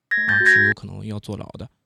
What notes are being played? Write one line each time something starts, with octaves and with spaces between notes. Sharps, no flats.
G#6 A#6
A3
G6 A6
F#4
G#6 A#6